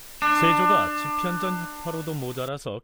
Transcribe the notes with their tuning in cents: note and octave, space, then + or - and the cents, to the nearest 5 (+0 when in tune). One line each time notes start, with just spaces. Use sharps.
D4 +25